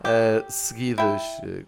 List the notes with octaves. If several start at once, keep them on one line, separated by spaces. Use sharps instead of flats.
G4
E4 G5